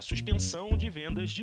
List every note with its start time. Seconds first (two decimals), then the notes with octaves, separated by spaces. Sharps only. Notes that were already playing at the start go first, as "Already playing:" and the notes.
0.11 A#2
0.31 F#2
0.71 E2
1.10 G#2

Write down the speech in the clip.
suspensão de vendas de